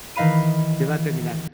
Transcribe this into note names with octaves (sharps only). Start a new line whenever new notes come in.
D#3 E3 D#5 F5 B5 D#7